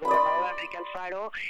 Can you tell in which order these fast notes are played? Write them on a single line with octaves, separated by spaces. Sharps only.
B5 D#5 D5 C6